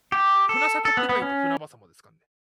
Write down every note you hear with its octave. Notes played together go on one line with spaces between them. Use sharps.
G4
A4
A4
B3
B3
C#4